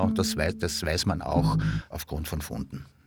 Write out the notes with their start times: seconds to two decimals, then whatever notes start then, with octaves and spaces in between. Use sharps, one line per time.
0.03 A3
1.36 G#1 D#3 E3 C4